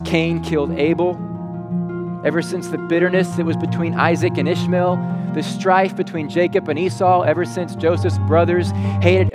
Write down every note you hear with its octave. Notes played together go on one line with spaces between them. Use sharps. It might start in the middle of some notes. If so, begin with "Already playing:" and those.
Already playing: E2 E3
C#4
C#4
E4
F3
A#2
G#3
G#3
A#2
F3
F3
F4
F3
A#3
F4
F4
F4
F4
F3
A#2
A#2
A#2
A#2
A#2
A#2
F3
A#2
C3
A#3
G3
A#3
A#3
G3
A#3
G3
A#2
A#3
A#2
A#2
A#2
A#2
A#2
A#3
G3
G2
G2
C#4
G3
G2
G3
G2
G#2